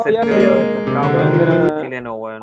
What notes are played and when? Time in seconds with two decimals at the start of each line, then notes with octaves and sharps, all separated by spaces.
0.22 A#3
0.31 G#3
0.40 A#3
0.87 C3
1.03 D3
1.19 D#3
1.34 F3
1.51 F3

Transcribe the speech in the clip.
cáncer, se lo- del mercado lo venden futbolístico a- chileno, weón.